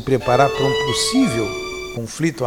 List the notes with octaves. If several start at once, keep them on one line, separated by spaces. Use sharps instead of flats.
B4 D5 A5
A4
G4
A4 B5
A4 C#5
C#6
E5
B4 D5 D6
E4
F#4
D4
F#4
E4
F#4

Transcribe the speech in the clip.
preparar para um possível conflito